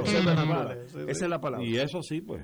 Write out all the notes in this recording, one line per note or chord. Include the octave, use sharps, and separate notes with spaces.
G#3
F#3
E3
D#3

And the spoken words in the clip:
reservas naturales. sí, sí. Esa es la palabra. Y eso sí, pues.